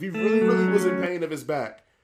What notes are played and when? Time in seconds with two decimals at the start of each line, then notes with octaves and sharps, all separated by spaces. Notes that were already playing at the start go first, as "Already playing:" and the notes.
0.14 A3
0.41 F#3
0.68 C#4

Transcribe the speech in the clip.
he really, really was in pain of his back,